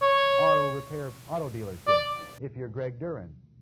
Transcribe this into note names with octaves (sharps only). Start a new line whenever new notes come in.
C#5
D5